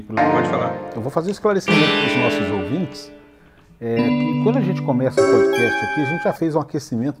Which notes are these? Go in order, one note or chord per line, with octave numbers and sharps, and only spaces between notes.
G2 D3 F3 A#3 D#4 F4
E3 G#3 A3 D4 G4
D3 B3
C#4 E4 G4 C#5
G#5 G6 D7